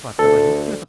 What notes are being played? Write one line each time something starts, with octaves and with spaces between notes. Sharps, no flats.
D2 A4